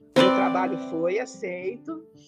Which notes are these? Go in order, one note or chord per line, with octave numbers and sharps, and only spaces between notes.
C4 B4 C5 D5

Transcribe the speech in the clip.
meu trabalho foi aceito,